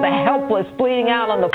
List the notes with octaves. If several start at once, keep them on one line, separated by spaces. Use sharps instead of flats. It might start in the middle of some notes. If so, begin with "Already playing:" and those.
Already playing: C#4
B3
A4
B4